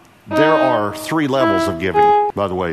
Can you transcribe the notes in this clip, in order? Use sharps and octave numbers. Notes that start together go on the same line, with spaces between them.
D#4
E4
G#4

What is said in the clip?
there are three levels of giving, by the way.